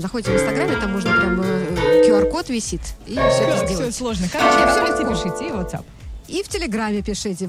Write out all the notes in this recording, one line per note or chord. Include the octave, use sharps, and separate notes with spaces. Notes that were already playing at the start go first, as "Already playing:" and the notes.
D3 D#3 C#4
A#3 E4 A#4
A#3 F4 F5
D3
D#4 A4 B4
C3 D#3 C#5 D#5 E5
A3 B3 D4 F4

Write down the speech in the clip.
Заходите в Инстаграме, там можно прямо э, QR-код висит, и все это Как все сделать. сложно. Короче, Не, всё ВКонтакте легко. пишите и WhatsApp. И в Телеграме пишите.